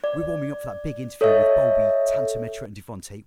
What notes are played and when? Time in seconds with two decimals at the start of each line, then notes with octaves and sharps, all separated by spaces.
0.04 D5
1.21 A4 C#5 D#5 E5